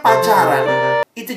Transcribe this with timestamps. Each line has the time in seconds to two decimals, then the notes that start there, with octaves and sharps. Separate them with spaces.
0.07 C3 A4 C5
0.22 F3
0.37 C3
0.52 C3
0.66 C3 A#4 D5
0.82 C3